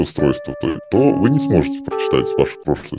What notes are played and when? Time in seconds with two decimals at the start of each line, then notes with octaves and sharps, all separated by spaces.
0.19 D5
0.96 C#4
1.91 G4 A4